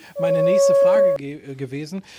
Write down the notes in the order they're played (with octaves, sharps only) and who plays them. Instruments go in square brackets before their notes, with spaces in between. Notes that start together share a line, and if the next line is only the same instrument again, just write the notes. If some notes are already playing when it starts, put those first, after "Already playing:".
[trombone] C#5